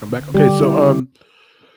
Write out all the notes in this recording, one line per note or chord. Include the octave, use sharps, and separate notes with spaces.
D3
D3 G3 G4
C4 E4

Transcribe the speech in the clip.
I'm back. Okay, so um